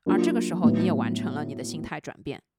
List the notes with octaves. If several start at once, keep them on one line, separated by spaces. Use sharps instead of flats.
F#3 A#3 D4 F4
A2 F#3 B3 D#4